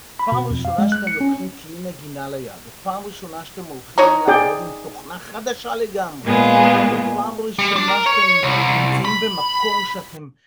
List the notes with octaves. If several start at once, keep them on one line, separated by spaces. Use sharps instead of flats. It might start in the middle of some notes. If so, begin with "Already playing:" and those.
B5
B2
F2
F5
G#3
F#6
C#7
C#4
D#4 C#5 A#5
G#4 D5 G5
A#2 G#3 A#3 B3 F4 G#4
G3
D4
A#4
C#5
C2
B5